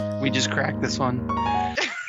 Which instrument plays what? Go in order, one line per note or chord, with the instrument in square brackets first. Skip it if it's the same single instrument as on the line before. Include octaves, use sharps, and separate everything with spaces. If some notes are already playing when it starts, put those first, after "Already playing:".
Already playing: [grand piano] G#2 D#5
G#2
D#2
D#2
C#6
A#5
G#5
F#5